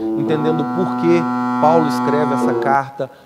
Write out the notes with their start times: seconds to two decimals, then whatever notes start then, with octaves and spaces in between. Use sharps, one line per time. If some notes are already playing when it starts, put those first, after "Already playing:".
Already playing: A2
0.27 B2
2.42 A#2